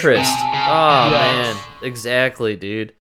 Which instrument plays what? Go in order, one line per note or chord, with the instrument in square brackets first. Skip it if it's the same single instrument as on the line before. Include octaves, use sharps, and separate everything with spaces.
[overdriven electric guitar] C3 [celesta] G#5
[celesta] A5
G#5
A5
[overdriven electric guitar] C#3 [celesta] G#5
[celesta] A5
B5
C6
[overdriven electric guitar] D#3
D3
C#3
D3
[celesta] C#6